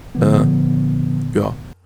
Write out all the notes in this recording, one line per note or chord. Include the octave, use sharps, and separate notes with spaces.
A#2 D3 F3 B3